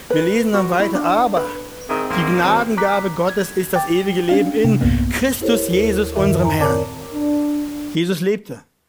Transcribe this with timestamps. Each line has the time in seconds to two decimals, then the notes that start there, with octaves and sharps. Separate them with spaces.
0.10 B4
0.54 F#4
0.80 E4
0.95 D4
1.37 B4
1.89 G#2 D#3 C4 G#4 E5 A#5 D#6
2.10 A1 E2 A#3 C6
2.44 G#2 C#3 E3 C4 F#4 B5
2.77 A#5 D6 F#6 B6
3.29 G#6
3.76 G5 D6 A6
4.29 C#4 D4 F5
4.65 C3
4.81 B1 E2 G2 A#3 B3
5.41 E4 G4 A4 A#4 C5 C#5
5.71 D#2 A#4 C5
6.15 F#2 A2 D#3 A#4 E5 D6
6.42 G#5 A#5
6.59 C4 A#4 C#5 D5 A5 D6
7.13 D4